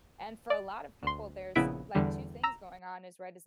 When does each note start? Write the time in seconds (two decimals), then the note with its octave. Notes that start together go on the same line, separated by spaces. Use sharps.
0.50 D5
1.03 D2 C6
1.55 A#1 C#3 B3 E4 B6 D7
1.95 E2 D3 G3
2.43 A#5 E6 A#6